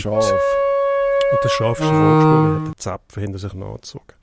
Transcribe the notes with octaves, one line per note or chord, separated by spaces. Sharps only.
C#5
D#3